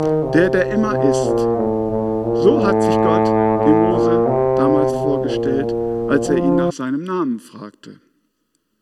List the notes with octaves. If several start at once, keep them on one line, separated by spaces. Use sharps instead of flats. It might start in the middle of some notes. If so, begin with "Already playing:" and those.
Already playing: D#3
C3
C3
A#2
A2
A2
A#2
A2
A2
A#2
C3
C3
A#2
A#2
F3